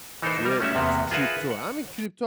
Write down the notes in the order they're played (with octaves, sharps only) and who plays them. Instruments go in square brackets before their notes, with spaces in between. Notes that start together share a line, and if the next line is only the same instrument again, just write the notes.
[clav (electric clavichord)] E3 D#4 A4 A#4 C5
G3 A#4
A3 C#4 F#4 G4 E5
E2 C3 A#3 B3 F#5
F4 G#4 A#4 B4 E5 F#5
F#5